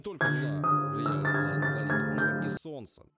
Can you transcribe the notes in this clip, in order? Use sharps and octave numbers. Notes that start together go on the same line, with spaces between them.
D3 G#6
D3 D#6
D3 E6
A6
G#6
D3
A6
A3 G#6
G6
F#3